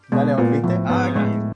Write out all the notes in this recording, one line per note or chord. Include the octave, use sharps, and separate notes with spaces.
B2 G#3
A#2 B3
A2 F3
G#2 B3
A2 G#3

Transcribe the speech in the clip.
Vale, ¿volviste? Ah, Ya. qué bien.